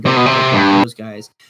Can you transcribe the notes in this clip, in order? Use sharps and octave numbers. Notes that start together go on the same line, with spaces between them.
C3
B2
C3
G2